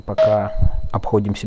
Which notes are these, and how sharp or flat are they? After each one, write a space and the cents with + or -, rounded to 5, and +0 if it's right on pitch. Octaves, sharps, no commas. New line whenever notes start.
D#5 +35